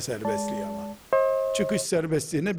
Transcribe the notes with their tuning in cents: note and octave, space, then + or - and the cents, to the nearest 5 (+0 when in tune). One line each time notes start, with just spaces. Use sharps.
G#3 +0 D5 -30 A5 +0
C5 +40 D#5 +35